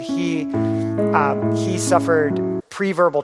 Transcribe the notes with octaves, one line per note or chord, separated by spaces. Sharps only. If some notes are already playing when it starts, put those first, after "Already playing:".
Already playing: E4
C#4
A2
G#3
A2
C#4
F#3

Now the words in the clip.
he, um, he suffered pre-verbal